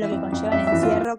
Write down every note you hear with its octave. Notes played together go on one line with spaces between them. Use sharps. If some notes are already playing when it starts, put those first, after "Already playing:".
Already playing: E3 E5
F2
F2
F2 E5
E5
E3
F4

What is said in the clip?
lo que conlleva el encierro,